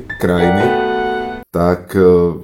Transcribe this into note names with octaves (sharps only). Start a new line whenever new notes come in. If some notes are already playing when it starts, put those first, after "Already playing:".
A6
D#2 E4 A#4 C#5 D5 F#5 G5 B6
A3 B3 F#4 A4 B4